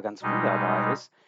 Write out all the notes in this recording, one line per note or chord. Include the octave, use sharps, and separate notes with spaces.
B2 G3 G#3 D#4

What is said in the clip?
ganz wunderbar ist,